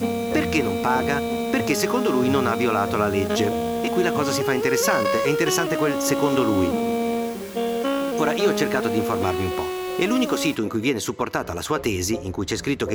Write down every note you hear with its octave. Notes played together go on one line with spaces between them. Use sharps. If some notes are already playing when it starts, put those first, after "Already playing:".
A#3
A#3
G#3
A#3
G#3
G#3
A#3
C#4
G#4
A#4
C#5
C#5
A#4
F#4
D#4
C#4
A#3
A#3
C#4
A#3
G#3
A#3
F#4
D#4
C#4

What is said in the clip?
Perché non paga? Perché secondo lui non ha violato la legge. E qui la cosa si fa interessante, è interessante quel secondo lui. Ora, io ho cercato di informarmi un po'. E l'unico sito in cui viene supportata la sua tesi, in cui c'è scritto che